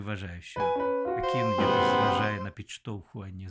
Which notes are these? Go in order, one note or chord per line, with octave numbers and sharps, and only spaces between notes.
B4 G#5
C#4 B4
F4 F#4
C5
A1 F#2 C#3 G3 B3